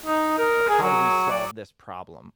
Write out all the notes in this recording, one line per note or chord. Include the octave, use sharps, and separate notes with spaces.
D#4
A#4
G#4
F#3
D5